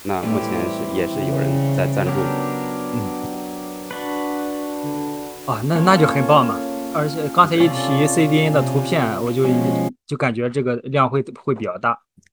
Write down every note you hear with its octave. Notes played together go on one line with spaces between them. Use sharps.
A2 E3 G3 C4 E4 G4
C#3
F#3 B3 D4 G4 A#4
D4 F#4 B4
D3
A#3 C#4 F4 A4 C#5
C3 C#4 F4 A4 D5
C3
B2 F3 G#3 C#4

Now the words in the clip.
那目前是也是有人在赞助，嗯，啊，那那就很棒嘛。而且刚才一提 CDN 的图片，我就 就感觉这个量会会比较大。